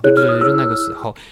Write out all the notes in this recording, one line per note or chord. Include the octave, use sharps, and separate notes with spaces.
E4 G#4 C#5 F#6
F6
D#6
E4 G#4 C#5 E6